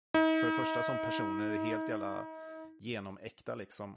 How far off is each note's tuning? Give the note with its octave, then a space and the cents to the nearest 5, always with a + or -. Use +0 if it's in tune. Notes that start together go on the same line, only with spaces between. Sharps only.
D#4 +40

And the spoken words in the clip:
för det första som personer helt jävla genomäkta liksom.